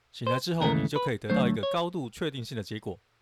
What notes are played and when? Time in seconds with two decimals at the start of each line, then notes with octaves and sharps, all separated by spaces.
0.27 C5
0.61 D#2 C#3 E3 A3 A#4
0.96 B4
1.29 D2 D3 F#3 A3 C5
1.63 C#5